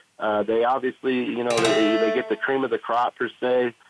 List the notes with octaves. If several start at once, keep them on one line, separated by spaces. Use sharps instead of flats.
G4
F3
A3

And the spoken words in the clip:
uh, they obviously, you know, they they get the cream of the crop per se.